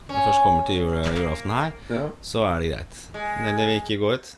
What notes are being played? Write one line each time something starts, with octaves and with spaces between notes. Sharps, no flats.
C#4
A#3
G#3